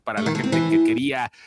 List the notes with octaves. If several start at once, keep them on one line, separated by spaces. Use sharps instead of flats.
A3
D#3
D3
C4
E3